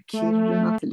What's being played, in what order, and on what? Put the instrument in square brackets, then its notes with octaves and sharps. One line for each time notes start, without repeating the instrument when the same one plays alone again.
[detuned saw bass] A3